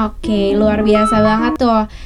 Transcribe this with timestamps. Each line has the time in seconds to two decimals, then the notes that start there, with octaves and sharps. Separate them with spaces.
0.24 E4
0.37 G3
0.50 C#4
0.63 D#2
0.81 G#4
0.95 E6
1.13 A1
1.25 C#6
1.39 D#4